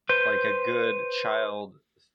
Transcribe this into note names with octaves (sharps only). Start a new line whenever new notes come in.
B4 C5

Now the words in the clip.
like a good child